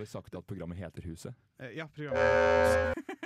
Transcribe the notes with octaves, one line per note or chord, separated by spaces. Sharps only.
E2 C5